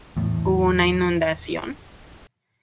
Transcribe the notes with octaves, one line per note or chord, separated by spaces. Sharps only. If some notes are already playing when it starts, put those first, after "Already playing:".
E2 A2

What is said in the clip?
hubo una inundación.